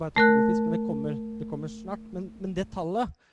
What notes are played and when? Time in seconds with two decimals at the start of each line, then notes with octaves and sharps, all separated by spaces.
0.16 A3 A#4 F#6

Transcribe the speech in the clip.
bare ta for god fisk, men det kommer, det kommer snart. Men, men, det tallet